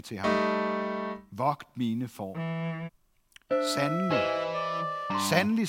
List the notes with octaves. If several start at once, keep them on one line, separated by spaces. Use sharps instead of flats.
G3 A3 D#4
E3
D4 C5 E5
E3 G4 B4 C5 D#5 G#5
D5
G2 A#5 C6